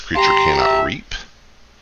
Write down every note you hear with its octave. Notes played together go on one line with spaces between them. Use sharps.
G4 A5 A#5 C6
E5